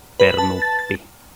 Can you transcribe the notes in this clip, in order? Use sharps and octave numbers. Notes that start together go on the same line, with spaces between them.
B4
A5
A6
A6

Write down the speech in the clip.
per nuppi